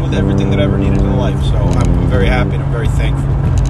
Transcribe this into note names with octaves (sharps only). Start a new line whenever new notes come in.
G2
F2
G2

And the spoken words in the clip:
with everything that I ever needed in life. So I'm, I'm very happy and I'm very thankful